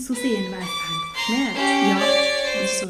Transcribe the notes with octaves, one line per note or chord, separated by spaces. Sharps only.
B4
D6
A#5 C6
C#4 G4
C#5 D5
C5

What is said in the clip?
zu sehen, weil es einfach schmerzt. Ja, also ist so.